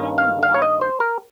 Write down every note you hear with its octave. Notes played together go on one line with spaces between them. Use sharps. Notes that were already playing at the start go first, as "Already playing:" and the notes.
Already playing: G2 D#3 A#3
F5
F5
C#5
D#5
C5
A#4